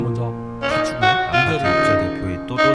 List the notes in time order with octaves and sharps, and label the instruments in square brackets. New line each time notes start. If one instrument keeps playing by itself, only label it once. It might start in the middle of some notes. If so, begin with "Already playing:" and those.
Already playing: [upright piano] A#2 F3 A#3
[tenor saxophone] C#4
D#4
F#4
F4
[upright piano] D#2 C#3 F3 [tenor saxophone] D#4
[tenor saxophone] D#4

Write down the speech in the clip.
먼저 갖추고요. 아파트 의결을 입주자 대표에 또또